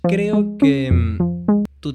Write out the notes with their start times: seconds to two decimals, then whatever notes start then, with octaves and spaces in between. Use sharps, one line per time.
0.04 F3
0.33 G#3
0.62 C#4
0.91 F2
1.20 F3
1.48 G#3